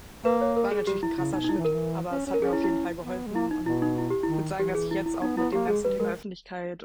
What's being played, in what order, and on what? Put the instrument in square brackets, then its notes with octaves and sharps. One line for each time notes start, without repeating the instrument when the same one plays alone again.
[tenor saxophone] A#3 [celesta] B4
[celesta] C#5
A#4
G#4
[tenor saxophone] G3 [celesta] G4
[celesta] E4
[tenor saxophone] C#3 [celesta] E4
[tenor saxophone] B2 [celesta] D#4
[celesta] D#4
[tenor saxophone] G3 [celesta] E4
[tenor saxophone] E3
[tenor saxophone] D#3 [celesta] A#4
[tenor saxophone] E3
C#4
C#4
[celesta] A#4
[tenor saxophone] C#4 [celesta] G#4
[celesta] E4
E4
[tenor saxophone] B3
G#3
[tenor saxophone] A#3 [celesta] E4
[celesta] D#4
[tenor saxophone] B2 [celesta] E4
[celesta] D#4
E4
G4
E4
[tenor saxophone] D#3
[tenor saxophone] E3 [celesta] G4
[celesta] G#4
E4
E4
[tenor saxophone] B3 [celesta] D#4
[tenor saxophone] B3 [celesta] E4
[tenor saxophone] A#3 [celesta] G4
[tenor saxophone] G#3 [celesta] G#4
[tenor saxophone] G3 [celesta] B4
[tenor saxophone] G#3 [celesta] A#4